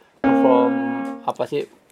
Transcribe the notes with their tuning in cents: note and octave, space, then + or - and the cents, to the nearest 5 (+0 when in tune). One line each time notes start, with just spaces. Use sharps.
A#3 +0 C#4 -35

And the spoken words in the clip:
perform apa sih